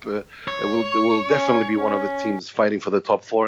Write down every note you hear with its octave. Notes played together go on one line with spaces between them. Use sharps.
C#5
C#6
C#4
C#4